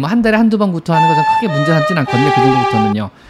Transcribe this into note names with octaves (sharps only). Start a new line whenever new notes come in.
A5
D#5
G4 G#5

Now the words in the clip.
뭐 한 달에 한두 번 구토하는 거전 크게 문제 삼지는 않거든요. 그 정도 구토는요.